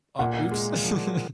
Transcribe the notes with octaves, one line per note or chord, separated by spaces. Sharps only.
A#2 F#5
G#3
F3